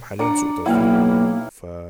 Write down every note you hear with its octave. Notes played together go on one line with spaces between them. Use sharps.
D4 D5 A#5 C#7
B1 A#3 E4 F#5 G5 F6